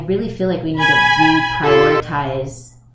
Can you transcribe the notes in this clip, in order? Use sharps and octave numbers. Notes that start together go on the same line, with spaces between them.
G#5 B5
F4 G4 A4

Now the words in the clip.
really feel like we need to reprioritize